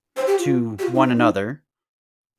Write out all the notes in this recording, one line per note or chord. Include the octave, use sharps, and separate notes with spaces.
C5
G4
F4
G4
F4
D#4
C4
D#4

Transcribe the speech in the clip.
to one another,